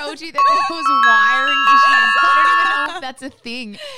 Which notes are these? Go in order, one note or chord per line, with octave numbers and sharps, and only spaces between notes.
C#6
E6
G#6
F7
C#6
A6
F6